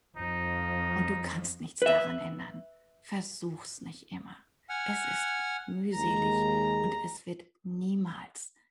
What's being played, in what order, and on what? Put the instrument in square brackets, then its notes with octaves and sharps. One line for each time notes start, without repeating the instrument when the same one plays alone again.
[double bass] F2 F3 [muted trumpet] D#4
[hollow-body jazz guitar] B4 E5
[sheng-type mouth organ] F#5 G#5 F6
[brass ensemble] D#2 G#3 [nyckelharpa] A#5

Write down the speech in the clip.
Und du kannst nichts daran ändern. Versuch's nicht immer. Es ist mühselig und es wird niemals